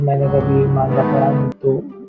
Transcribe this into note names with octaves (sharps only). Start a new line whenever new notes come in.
C#2 G#2 F#3
D#3 G#3 A3 B3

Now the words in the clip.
मैंने कभी मांगा पढ़ा नहीं तो